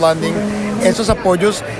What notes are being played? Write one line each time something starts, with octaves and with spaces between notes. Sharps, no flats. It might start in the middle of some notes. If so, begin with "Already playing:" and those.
G#3
G#3
A#3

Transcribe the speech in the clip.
landing, esos apoyos